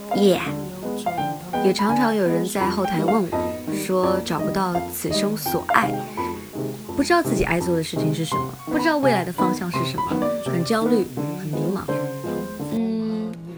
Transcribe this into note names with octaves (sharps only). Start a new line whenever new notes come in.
G#3 B3 F5
D3
G#3 B3
F5
D3 G5
G#3 B3 G5
B5
D3 G#5
G#3 B3
F2 B5
G5
D#3 G3
F5
F2 D#5
D#3 G3
F2 D5
D#3 G3 D#5
F2 F5
D#3 G3 D#5
F2 G5
F5
C3 D#3 G#3 F5
G5
F2 B5
C3 D#3 G#3
F2
C3 D#3 G#3
F2
C3 D#3 G#3
C3 C6
D#3 B3
B5
C3 G#5
D#3 B3 B5
C3 C6
B5
D#3 B3
D5
C3
D#3 B3
D3
F3 G#3 B3
D3 C5
F3 G#3 B3
D3